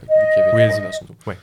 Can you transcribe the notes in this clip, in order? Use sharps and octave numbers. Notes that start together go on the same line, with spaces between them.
D#5